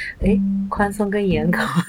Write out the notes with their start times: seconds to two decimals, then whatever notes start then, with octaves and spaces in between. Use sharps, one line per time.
0.22 G3
0.77 G#3
1.31 A3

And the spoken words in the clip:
哎宽松跟严格，